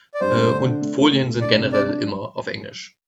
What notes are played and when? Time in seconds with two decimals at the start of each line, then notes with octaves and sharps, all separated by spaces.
0.14 D5
0.21 G2 C5
0.36 A3
0.51 D3
0.66 D4
0.81 A3
0.97 A3
1.12 A3
1.27 A3
1.42 D4 D5
1.58 C3
1.73 D4 D5
1.88 D4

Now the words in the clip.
äh, und Folien sind generell immer auf Englisch.